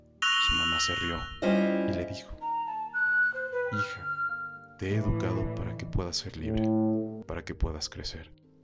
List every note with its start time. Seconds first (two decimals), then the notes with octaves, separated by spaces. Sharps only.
0.22 C#6 E6 F#6 A#6 F7 G7
1.42 G3 C#4 E4 F4 C5 D#5
2.41 A#5
2.66 A5
2.94 F#6
3.34 C5
3.52 B4
3.72 F6
4.88 A2 E3
6.42 A2